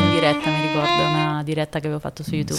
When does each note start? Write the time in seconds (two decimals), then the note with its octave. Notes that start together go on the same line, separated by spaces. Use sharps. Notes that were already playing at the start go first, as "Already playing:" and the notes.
Already playing: D4
0.42 D#4
0.83 F4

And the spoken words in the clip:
in diretta, mi ricordo, una diretta che avevo fatto su YouTube.